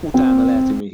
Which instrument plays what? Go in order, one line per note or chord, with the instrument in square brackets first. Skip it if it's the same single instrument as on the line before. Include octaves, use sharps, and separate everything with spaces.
[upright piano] C4